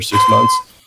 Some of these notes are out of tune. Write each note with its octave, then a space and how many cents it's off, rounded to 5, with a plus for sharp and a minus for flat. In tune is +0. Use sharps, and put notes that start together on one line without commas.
C6 -25